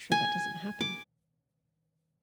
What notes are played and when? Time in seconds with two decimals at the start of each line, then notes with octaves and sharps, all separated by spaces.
0.12 G#5
0.81 D6